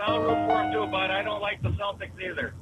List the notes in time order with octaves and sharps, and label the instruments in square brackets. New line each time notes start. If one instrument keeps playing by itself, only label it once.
[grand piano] G#2 D#5
G#2 F5
F#5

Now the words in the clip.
I'll root for them too, but I don't like the Celtics either.